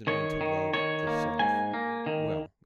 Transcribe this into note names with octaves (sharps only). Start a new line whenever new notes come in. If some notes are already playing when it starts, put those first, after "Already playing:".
D#3 C#5
D#3
D#3 C#5
A#3
G#2 G#5
A#3
D#3